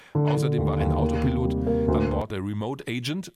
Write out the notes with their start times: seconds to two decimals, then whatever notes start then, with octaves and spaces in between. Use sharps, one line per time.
0.15 D3
0.37 D3
0.58 D#2
0.80 D#2
1.01 A#3
1.23 C3
1.45 G3
1.67 A#3
1.88 D2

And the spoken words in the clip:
Außerdem war ein Autopilot an Bord der Remote Agent.